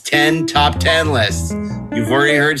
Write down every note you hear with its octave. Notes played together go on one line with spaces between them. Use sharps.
E4
E2
F2
C6
G2
E2
G#3
B1
D4
E4
D5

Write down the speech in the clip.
10 top 10 lists. You've already heard